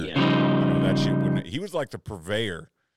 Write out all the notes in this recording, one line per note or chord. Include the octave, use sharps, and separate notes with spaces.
C#3 F3 G3 D#4